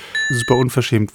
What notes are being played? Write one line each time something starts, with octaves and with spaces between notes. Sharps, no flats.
A6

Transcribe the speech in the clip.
Super unverschämt.